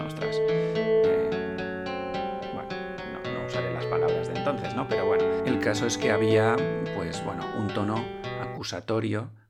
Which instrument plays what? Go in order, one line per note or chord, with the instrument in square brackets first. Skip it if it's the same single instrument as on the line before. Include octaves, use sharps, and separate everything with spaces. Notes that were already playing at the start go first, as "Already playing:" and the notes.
Already playing: [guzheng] D#3
A3
E3
A3
F#2
F#3
F#3
C4
G3
G3
F#3
F#3
B2
B2
A4
G3
G3
G3
A3
F#2
G2
B3
A3
A3
E3
E3
G3
F#4
G3
G3
B2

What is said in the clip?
ostras, eh, bueno, no, no, usaré las palabras de entonces, ¿no? Pero bueno, el caso es que había, pues bueno, un tono acusatorio